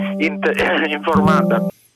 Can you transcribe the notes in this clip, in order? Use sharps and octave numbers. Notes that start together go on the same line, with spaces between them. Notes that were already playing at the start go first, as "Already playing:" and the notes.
Already playing: G3
G3
F3